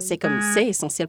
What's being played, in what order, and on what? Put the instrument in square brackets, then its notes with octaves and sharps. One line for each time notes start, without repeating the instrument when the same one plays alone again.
[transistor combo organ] G#3